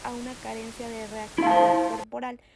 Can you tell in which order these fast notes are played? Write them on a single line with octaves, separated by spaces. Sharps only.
E4 F5 A5 C5